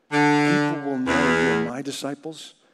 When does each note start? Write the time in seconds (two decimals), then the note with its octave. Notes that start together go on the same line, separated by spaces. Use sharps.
0.12 D3
1.07 E2